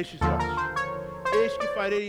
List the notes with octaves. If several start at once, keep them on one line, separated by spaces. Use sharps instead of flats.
D#2 D3 F3 A4
A#4
C5
C#5
C5
C#5
D5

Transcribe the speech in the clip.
estes ossos: Eis que farei